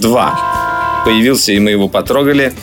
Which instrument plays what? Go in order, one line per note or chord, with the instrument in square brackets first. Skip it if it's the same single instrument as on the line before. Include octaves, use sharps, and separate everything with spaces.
[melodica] E4 F4 A#4 C5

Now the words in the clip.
2 появился, и мы его потрогали.